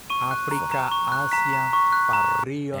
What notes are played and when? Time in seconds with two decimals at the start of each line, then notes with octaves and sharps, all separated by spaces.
0.10 C#6 D#7
0.31 F#6
0.51 A#5
0.72 A#5
0.91 C#6
1.12 F#6
1.32 A#5 B6
1.53 A#5
1.73 C#6
1.93 F#6
2.13 A#5